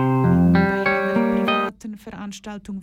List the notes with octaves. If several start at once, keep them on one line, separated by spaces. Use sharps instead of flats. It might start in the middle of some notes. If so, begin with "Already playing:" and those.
Already playing: C3 C5
F2
G3
G3 C#5
A#3
G3 D#5